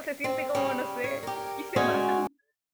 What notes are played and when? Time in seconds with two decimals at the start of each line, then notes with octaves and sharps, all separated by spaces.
0.24 C4
0.55 C#3 G3
1.04 C#5
1.23 G4 A#4
1.76 G#3 A3 C#4 F#4 D5 G#5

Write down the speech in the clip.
se siente como, no sé, quise más.